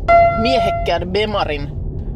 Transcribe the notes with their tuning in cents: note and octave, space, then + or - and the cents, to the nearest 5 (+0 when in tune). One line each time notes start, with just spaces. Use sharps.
F5 -40